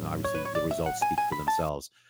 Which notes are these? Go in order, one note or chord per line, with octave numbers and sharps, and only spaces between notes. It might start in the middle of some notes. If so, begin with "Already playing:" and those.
Already playing: A2 F#3 A3 C#4
C#5
B4
C#5
D5
E5
F#5
G#5
G#5
B5
A5